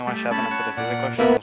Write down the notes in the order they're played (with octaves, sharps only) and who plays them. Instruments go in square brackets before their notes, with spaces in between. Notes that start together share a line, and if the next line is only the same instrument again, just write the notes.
[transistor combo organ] G3 A3
[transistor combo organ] A3 C#4 [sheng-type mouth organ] A5 B5
[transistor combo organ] C#5 F#5
[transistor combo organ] A#2 [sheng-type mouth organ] D5 F#5
[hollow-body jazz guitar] A#3 B3 [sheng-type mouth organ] A#4 E5 B5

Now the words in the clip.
um achado nessa defesa com o Shandon